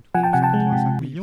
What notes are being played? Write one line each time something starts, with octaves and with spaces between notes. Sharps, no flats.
F3 F#5 G#5
G5 A5
C3 F#5 G#5
G5 A5
G#3
C3